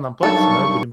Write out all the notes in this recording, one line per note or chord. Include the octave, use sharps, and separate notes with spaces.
G2 F#3 D#4 A4 A#4 C#6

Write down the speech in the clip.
нам платите, мы будем